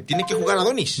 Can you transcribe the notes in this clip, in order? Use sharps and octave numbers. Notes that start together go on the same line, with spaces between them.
F5
C6
A4
B4